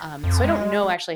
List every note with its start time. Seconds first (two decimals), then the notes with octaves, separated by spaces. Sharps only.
0.24 F2
0.44 G#3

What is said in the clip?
Um, so I don't know actually